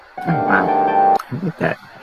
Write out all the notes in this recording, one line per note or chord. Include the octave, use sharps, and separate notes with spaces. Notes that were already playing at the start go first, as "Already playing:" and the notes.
F#5
G2 D#3 F#3 A3 D4 F5 G5
F#5 G#5
G5 A5
G5 A5